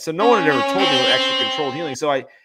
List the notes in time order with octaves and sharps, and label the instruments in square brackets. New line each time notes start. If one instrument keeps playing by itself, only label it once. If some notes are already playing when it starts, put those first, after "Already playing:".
[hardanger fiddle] C#4
C#4
C4